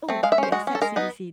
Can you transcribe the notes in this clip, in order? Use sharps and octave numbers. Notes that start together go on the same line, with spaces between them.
A3 C4
G#3 F5
E5
C#4 C5
G#3 F#4
C#4
A4
G#3 A#4
B3 D#4 B4